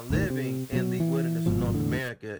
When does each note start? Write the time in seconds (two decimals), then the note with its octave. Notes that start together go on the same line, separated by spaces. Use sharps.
0.10 D#1 G#1 A2 D#3
0.30 C3
0.73 B2 F#3
1.00 E3
1.46 G1 G#2 B2 F3
1.73 E2 A2 D3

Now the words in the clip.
living in the wilderness of North America